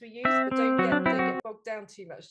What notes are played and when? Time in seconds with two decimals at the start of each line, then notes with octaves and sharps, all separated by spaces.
0.25 C4 E5
0.51 C4
0.79 F#3 F#4
0.92 D4
1.06 C4 E4
1.19 F#4